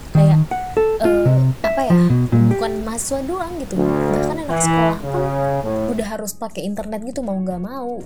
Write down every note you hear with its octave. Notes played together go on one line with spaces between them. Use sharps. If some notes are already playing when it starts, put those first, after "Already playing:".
D#3
F#5
A4
F4
C3
E5
F3
B2
A#2
G4
D2
E3
C#3
A2